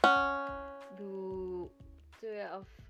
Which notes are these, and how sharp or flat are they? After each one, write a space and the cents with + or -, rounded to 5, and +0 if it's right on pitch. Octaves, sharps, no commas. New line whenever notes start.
C#4 +0 F#5 +0